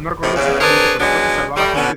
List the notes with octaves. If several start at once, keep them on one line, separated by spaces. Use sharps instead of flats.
A2 C3 D#3
E2 C#3
C4 D4 G#4 A#4 B4 C#5
F#3 G#3 B3 C#4 D4
A2 G3
B2 D3 C#4